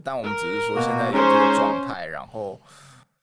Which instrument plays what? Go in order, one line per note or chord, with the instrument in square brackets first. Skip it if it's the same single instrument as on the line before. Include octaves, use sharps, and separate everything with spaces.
[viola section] A#4
[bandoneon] B2 A#3 F#4
[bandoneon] G#3 D#4 [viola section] C#4 C5